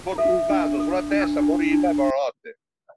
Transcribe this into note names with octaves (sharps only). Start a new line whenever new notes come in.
A4 E5
D4
A4
D4
D4
D4